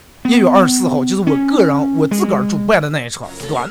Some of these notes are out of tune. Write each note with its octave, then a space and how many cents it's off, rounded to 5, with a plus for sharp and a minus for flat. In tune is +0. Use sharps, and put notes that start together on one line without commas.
B3 +35
C#4 -10
G#3 -25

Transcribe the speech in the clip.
一月二十四号，就是我个人我自个儿主办的那一场，对吧？